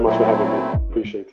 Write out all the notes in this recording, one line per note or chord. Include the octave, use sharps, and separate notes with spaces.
A#2 F#3 A3 C4 E4